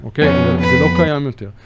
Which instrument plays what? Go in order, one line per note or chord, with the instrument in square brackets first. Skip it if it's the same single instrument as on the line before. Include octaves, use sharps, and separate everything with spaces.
[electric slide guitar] F2 B3 [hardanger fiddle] C#4
[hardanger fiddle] B4 B5